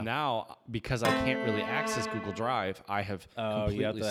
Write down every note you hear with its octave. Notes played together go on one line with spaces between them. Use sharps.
A3 C4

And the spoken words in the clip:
Now, because I can't really access Google Drive, I have Oh, completely have to have